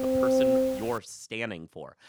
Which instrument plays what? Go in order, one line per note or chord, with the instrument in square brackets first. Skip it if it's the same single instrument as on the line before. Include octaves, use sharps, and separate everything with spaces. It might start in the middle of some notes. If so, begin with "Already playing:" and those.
Already playing: [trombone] C4